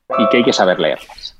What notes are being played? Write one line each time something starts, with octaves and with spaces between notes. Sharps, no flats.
C5 C#5 E5 C#6 D6 E6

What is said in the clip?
y que hay que saber leerlas.